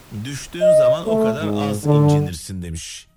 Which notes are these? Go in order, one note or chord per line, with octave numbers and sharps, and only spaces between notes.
D#5
A3
G#2
D3